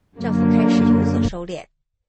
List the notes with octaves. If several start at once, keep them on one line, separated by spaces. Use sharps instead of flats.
F#2 D3 F#3 A#3